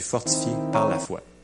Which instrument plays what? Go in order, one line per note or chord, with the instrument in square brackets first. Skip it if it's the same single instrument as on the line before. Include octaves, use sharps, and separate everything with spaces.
[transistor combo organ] D#3 C4 E4
[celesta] C#5 A#5 C#6